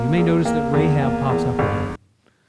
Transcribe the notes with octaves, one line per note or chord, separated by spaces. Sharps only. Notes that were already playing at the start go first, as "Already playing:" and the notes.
Already playing: A#3
E2
A#3
E2
A#3
E2
G1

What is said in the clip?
You may notice that Rahab pops up again.